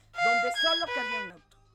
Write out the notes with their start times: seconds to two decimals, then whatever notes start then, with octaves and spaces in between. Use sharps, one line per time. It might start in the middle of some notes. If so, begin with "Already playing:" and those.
0.16 F5
0.57 G#6
0.88 B4